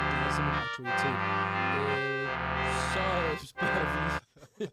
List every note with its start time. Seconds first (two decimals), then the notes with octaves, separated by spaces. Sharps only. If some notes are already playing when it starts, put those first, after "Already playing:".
Already playing: D2 D3 F3 G4 C5
0.51 A#4 D5
0.84 G2 F3 G4 C5
1.19 D4 G4
1.52 C4 F4
1.86 G4 C5
2.21 D2 C3 F3
2.54 G4 C5
2.89 G4 C5
3.57 D2 D3 F3 G4 C5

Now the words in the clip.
Det er simpelthen aktualitet. Øh, så øh, spørger vi